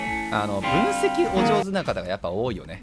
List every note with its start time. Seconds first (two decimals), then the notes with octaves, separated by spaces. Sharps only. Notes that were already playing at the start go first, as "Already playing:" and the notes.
Already playing: E3 A3 C#4
0.62 D3 G3 C4 F4
1.37 D#3 G#3 A#3 B3 D4 F#4